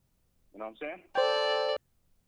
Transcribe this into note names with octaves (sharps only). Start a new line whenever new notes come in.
A4 C5 D5 G5